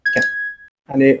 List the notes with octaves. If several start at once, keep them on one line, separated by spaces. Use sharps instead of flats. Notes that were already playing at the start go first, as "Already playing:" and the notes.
G#6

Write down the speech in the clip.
כן. אני